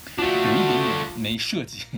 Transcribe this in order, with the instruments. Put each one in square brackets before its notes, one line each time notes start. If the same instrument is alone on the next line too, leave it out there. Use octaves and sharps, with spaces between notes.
[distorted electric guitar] A3 D4 [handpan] F4 [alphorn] F#4